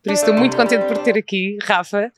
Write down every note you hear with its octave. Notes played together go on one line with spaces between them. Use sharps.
D4
A3
C3
G3
G3
C4
D4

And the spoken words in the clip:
Por isso estou muito contente por ter aqui, Rafa.